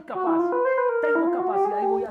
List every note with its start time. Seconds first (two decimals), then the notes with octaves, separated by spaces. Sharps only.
0.15 F#4
0.27 E4
0.39 F4
0.52 B4
0.65 C5
0.78 B4
0.89 A#4
1.03 A#4
1.15 E4
1.27 F4
1.39 F#4
1.53 G4
1.65 G#4
1.82 G4